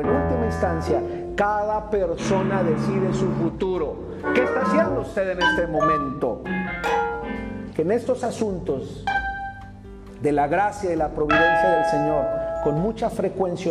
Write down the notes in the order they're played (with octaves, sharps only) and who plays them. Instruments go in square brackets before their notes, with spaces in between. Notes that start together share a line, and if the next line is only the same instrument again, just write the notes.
[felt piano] E2
F4
[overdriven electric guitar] C#2 A2
[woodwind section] B2 D3 F#3 D4 F#4
F3 G3 D#4 A#4
E2 D#3 F3 F#3 G#3
F#2 A#2
[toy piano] D#4 [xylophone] B5 G6
[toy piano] D#5 D6
[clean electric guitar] F#3 F4 G#5
F3 C5 F5
[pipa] A#4 G#5 B5
[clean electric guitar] G3 A3 C4
[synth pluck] G5
[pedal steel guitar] E5 G#5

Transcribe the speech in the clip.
en última instancia cada persona decide su futuro. ¿Qué está haciendo usted en este momento? Que en estos asuntos de la gracia y la providencia del Señor, con mucha frecuencia